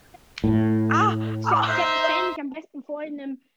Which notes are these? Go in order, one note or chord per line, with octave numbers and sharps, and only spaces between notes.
A2
D#4 C5 E5